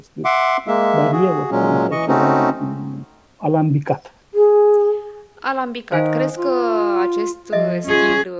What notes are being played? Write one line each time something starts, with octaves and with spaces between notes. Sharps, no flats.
E5 F#5 C6 D6
G#3 A#3 E5
F#4 G#4
A#2 F#3 G#3 C#4
E3 D#5 C#6
A3 C4 C#4 D#4 F#4
G#4
D#3 C5 F5 G#5
F4
F3 A4 D#5 E5
C#4 F4 G#4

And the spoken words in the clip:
scris. Dar e oricum așa ceva mm, alambicat. Alambicat. Crezi că acest stil